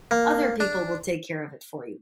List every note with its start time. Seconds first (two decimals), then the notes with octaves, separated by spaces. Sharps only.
0.11 A#3
0.60 D4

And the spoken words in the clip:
Other people will take care of it for you.